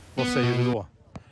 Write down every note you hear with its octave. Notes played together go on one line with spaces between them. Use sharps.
B3
B2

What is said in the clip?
vad säger du då?